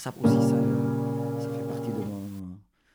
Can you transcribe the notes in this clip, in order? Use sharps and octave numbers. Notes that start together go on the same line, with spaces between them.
A#2 C#3 G3 A#3 C#4